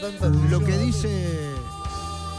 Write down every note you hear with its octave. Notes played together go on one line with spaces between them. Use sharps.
F2 D3